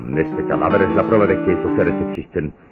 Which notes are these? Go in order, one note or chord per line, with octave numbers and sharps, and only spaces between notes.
D#3
F#3
D#3
A3
E3
E3
D4
G4
D3
G3